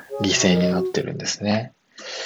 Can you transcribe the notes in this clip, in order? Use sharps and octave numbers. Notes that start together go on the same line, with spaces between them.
G#4 C#5
C3 F#4
B2
A#2 A#4 D#5
B2
F#4